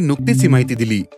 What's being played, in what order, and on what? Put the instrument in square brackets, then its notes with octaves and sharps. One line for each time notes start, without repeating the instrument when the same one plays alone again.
[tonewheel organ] C3